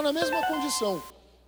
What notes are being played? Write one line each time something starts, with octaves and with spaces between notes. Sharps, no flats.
C5
A5
F#5
C6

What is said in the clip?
na mesma condição.